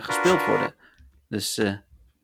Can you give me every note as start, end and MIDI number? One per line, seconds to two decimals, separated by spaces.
0.09 0.66 62
0.09 0.66 65
0.09 0.66 66
0.09 0.66 70
0.09 0.66 71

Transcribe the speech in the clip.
gespeeld worden. Dus eh,